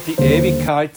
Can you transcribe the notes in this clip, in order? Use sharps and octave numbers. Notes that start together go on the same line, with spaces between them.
D#2 D3 G3 A#3 C5
C5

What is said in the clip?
die Ewigkeit